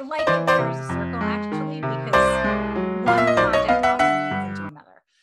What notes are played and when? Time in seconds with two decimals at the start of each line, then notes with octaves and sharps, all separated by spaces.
0.19 D#5
0.27 E3 C5 D5
0.47 C5 D5
0.58 C3
0.89 F2
1.21 G#3
1.52 D#3
1.83 C3
2.13 C2 C5 D5
2.44 G#3
2.76 F#3
3.06 A#2 F5
3.18 E5
3.27 D#5
3.37 B1 C5 D5
3.53 C#5 D#5
3.68 B3 D#5 F5
3.83 E5 F#5
3.99 D3 E5 F#5
4.31 G2